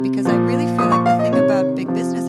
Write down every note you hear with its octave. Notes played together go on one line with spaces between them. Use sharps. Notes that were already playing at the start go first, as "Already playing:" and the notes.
Already playing: C3
A#2 F3
A#2 F3 D#6
C#6
F5
D#5
C3 D#3 C#5
C3 F3